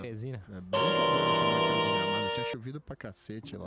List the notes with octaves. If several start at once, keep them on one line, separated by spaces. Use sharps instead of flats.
G2 B2 E3 A#4 C#5 D5 C6